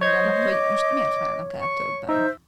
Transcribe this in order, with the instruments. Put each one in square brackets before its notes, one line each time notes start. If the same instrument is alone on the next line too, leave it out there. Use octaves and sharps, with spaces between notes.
[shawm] C5 [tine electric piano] C#5 G#6 [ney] D#5
[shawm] D6
C#6
[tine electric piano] D#4 [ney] C5 [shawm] E5